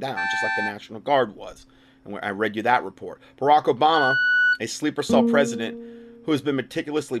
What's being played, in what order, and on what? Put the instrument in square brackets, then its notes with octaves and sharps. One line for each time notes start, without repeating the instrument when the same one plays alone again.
[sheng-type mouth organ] G5 A5
[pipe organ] F#6
[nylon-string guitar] A#3